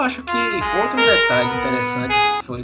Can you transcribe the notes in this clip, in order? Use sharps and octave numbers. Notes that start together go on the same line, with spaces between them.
F4
G#3
A#4
B3
G#4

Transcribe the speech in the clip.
acho que outro detalhe interessante foi